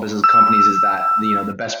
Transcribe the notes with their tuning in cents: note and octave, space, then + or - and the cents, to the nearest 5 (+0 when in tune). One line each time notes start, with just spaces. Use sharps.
E6 +15